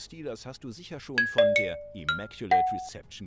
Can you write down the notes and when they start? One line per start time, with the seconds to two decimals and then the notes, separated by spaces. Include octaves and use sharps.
1.18 G#6
1.38 D5
1.56 C#7
2.09 F6
2.51 F#5